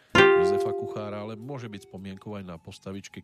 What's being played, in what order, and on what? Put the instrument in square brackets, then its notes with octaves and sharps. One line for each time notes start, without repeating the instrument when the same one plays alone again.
[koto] F4 G4